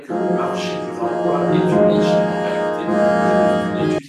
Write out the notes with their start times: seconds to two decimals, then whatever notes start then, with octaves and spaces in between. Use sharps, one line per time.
0.10 F3 A#3 D#4 G#4
0.19 F#3
0.29 F3
1.01 F3 A#3 D#4 G#4
1.24 F3
1.49 D#3 F#3
1.71 F3 G#3
1.94 A#3 D#4 G#4
2.87 F3 G#3 A#3 D#4 G#4
3.24 F#3
3.33 F3 G#3
3.79 D#3 F#3 G#4 D#5 G#5